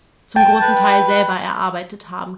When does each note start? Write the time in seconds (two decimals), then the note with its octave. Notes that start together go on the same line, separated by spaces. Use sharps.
0.36 G5 A5
0.62 B4
1.12 B4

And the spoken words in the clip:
zum großen Teil selber erarbeitet haben.